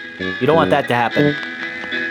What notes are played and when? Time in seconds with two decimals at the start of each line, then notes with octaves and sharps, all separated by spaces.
0.19 F#2
0.53 F#2
1.18 D3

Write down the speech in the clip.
You don't want that to happen.